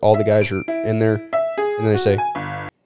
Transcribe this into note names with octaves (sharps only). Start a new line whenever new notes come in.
E5
D7
E4
E5
G#4
F#4
G#5
G1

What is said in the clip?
All the guys are in there and then they say,